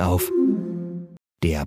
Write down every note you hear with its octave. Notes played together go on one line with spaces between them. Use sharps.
F#4
F4
C4
G#3
F3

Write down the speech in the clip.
auf. Der